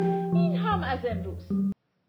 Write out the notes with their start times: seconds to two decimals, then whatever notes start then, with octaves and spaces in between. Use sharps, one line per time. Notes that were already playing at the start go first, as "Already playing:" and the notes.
Already playing: F3 G4 G5
0.32 F3
0.72 F2
1.11 F2
1.50 G3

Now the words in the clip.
این هم از امروز.